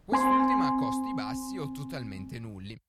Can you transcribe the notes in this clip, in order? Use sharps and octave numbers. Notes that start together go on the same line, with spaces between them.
C4 G#5 C6